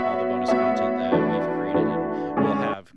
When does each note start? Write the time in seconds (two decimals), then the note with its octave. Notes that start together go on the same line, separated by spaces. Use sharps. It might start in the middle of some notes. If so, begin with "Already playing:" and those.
Already playing: B3 F#4 C#5 E5
0.48 B3 F#4 C#5 E5
1.11 E3 A3 D4 F#4 B4
1.74 E3 A3 D4 F#4 B4
2.36 D3 G#3 C#4 G#4 D5